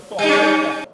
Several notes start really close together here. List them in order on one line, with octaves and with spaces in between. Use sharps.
G3 D#4 C#4